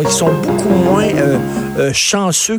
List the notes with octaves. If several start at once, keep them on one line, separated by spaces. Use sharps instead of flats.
C2 A#4 C#5
F3 G#4 C5
C2 F4 G#4
G4
F2 F4 G#4
F4 G#4
D#3
D#4 G4
D#3
C#4 F4
C#2
C#2